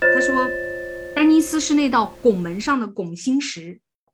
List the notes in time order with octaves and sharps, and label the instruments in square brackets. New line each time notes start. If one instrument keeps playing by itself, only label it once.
[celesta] F4 C5 C#5 D#5 A6 E7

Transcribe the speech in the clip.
他说，丹尼斯是那道拱门上的拱心石，